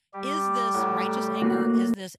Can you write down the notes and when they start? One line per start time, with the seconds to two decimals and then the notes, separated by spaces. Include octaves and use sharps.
0.14 G3 G4
0.74 A2 F#3
1.42 A#3 F#4